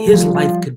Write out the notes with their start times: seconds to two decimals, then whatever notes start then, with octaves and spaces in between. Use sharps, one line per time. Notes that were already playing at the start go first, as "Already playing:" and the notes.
Already playing: A3
0.08 G3
0.13 F3 F4
0.34 F4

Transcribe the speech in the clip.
his life could